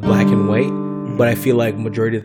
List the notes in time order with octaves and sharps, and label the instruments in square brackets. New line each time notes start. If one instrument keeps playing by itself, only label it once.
[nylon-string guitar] D3 G3 D#4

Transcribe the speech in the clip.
black and white. But I feel like majority of